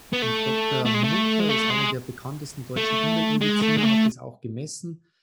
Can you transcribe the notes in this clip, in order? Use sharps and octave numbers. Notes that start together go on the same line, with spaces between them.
B3
A3
A3
G#3
A3
G#3
A3
G#3
A3
G#3
A3
G#3
A3